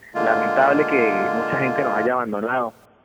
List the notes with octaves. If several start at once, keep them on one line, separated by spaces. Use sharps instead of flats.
D3 G#3 A#3 F4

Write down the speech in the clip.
Lamentable que mucha gente nos haya abandonado.